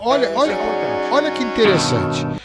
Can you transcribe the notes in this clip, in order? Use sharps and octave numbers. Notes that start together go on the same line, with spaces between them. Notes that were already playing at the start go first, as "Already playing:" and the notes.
G#2 E3
F#3 C#4 D#4 G#4 D5 F#5
G2 B2 D#3 A5 E6